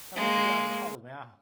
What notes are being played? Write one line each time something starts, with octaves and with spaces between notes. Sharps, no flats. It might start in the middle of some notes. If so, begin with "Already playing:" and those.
G#3 A#3